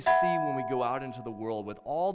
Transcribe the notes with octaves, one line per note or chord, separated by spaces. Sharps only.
E5 F#5 B5 G#6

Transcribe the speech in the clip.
see when we go out into the world, with all